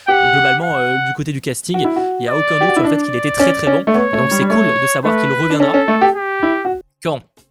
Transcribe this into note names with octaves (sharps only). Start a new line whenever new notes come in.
G4 F#5
F#5
F#4
E4
F#4
D5
G4
F#4
E4
D4 D5
C#4
C#4
A3
B3 C#5
A3
G3
G3
A3 C#5
A3 B4
D4
C#4 A4
C#4
A3
G4
G4
E4
F#4